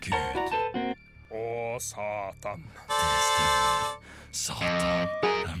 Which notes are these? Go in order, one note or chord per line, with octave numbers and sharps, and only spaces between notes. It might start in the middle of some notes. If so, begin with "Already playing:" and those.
A#4 C5 C#5 F#5 A5 A#5
E4 F#4 D5 A#5
A4 B4 C5 A5
A#3 C4 F#4
A4 C5 D5
F2 D#5 C#6 D6
F#3 G#4 A#4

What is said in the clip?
Gud. Å, Satan. Det stemmer. Satan er